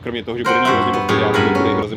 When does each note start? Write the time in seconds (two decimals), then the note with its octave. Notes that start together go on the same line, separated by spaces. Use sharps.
0.45 A#4 C5 F#5 G5
0.65 G2 F#4 C5 E5
0.93 B3
1.08 F#2 A2 G4 G#4
1.34 G2 B3 A#4 E5 G#5 B5
1.55 C#4